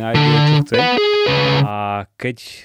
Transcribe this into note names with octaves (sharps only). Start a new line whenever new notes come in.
D3
B4 F#5
G#4
C#3 B4